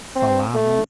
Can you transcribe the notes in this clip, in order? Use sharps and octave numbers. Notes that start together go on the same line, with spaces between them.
C4
A3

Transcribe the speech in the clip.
falavam